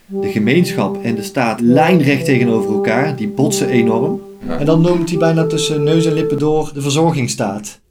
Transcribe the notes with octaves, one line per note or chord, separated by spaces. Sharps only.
G3
G3
E3
G3
E3
G3
A3
G3
B3
B3
D4
E4
G4
A4